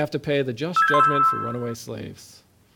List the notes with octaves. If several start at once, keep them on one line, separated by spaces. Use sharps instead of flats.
E6
G#6
G6
C6
E6